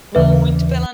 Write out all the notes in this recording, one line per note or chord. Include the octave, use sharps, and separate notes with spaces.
D#2 C#3 E3 B4